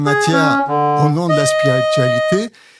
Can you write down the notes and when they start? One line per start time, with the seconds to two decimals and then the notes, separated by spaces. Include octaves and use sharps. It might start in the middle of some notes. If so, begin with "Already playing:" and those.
0.06 G#4
0.32 C#4
0.68 D3
1.29 D#5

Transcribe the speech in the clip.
matière au nom de la spiritualité,